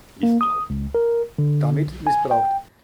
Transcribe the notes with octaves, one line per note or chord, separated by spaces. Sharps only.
A#3
D#6
C#2
A#4
D3
B1
G#5
G5